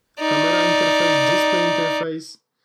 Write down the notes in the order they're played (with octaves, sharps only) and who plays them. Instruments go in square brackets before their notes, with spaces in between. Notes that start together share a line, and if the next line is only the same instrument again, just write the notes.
[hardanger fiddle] D#4 D5